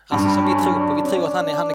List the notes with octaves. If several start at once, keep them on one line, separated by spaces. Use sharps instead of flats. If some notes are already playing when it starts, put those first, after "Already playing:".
G2 G3
C#4
F#3
D4
C#4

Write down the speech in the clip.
alltså som vi tror på, vi tror att han är, han är